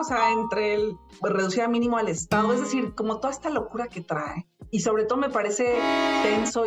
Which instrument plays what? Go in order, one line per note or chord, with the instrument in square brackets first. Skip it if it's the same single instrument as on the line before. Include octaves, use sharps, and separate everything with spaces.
[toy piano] A#5 D6 D#6
[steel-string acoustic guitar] G#3
[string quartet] C#4 D#4 E4 F#4 G#4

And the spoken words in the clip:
o sea, entre el reducir a mínimo al Estado, es decir, como toda esta locura que trae. Y sobre todo me parece tenso